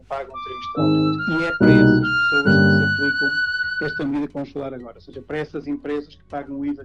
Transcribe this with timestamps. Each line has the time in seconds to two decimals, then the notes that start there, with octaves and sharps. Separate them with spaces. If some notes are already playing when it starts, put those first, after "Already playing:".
0.34 D6
0.76 G#2 D#3 G#3 C4 E6
1.18 F6
1.60 C2 B2 G3 A#3 D#4 F#6
2.03 F6
2.45 G2 D3 G3 A#3 C#4 F#6